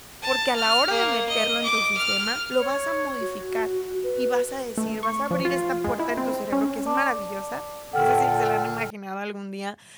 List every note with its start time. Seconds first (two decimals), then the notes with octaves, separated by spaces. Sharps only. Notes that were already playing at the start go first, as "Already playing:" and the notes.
0.22 A5
0.56 F6
0.90 A#3
1.29 D#5
1.64 D6
1.97 F6
2.58 C#5
3.21 F#4
4.03 B4
4.78 A3
5.03 C#6
5.31 F3
5.45 F4
5.84 G#3
5.99 E4
6.17 C4
6.52 C#4
6.86 D5 A5 D6
7.93 A#2 D3 A4 F#5 G5 F6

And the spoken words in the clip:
porque a la hora de meterlo en tu sistema, lo vas a modificar y vas a decir, vas a abrir esta puerta en tu cerebro que es maravillosa. No sé si se la han imaginado algún día,